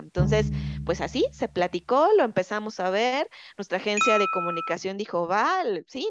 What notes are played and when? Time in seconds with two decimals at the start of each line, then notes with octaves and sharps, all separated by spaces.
0.18 C#2 D3 D#3 G#3
3.97 E6 D#7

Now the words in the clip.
Entonces, pues así se platicó, lo empezamos a ver, nuestra agencia de comunicación dijo, vale, sí,